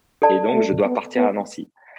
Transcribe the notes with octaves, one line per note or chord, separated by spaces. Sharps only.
A4 D5 A5
A3
B3
B3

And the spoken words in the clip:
et donc je dois partir à Nancy.